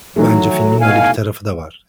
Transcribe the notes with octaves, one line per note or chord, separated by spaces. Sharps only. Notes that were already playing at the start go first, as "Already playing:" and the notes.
D#3 E3 F#3 A3
B2 F5 G#5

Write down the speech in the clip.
Bence filmin öyle bir tarafı da var.